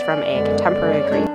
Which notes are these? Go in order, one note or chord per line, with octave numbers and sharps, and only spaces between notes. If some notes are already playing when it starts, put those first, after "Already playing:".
Already playing: D5
F#2 D3 G#3
F#2 D3 G#3
F#2 D3 G#3 C#5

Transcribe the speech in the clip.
from a contemporary Greek